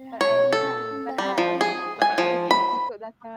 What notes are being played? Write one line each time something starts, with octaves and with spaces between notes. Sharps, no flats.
C#5
A4
G3
F3
G#4
G#5
F3
B5